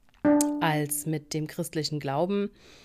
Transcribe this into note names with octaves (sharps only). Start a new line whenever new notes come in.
D4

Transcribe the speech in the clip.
als mit dem christlichen Glauben.